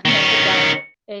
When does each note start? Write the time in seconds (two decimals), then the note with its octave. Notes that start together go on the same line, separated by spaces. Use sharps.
0.05 D#3 C#4